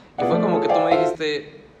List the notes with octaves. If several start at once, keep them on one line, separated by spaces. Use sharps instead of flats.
B3 E4 F4 G#4 D5 F#5
F3 A3 D5
F4 G#4 A4 C#5
C5 D5 E5 F5 G5 G#5
F4 F#4 A4 C5 E5 F5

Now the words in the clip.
Y fue como que tú me dijiste,